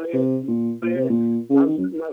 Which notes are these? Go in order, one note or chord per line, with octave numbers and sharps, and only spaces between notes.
C3
A#2
A#2
C3
A#2
C#3
D#3
F#2